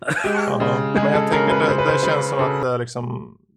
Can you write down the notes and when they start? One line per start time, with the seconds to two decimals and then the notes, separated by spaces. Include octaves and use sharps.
0.24 G#3 G4
0.60 C#3
0.96 G#3 G#4
1.14 A4
1.32 C#3 A#4
1.50 B4
1.68 C#3 C5
1.78 B4
1.88 C5
2.03 C#3 B4
2.39 C#3 A4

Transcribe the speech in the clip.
ja, men jag tänker det, det känns som att det liksom,